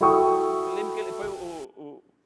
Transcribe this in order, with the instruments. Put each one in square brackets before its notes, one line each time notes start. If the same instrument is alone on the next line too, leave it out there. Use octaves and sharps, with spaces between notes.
[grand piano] E4 F#4 A4 G5 C#6 D#6